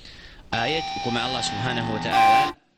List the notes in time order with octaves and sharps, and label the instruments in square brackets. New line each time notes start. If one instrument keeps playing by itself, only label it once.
[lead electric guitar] E2 G5
[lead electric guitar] D4 F4 [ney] G5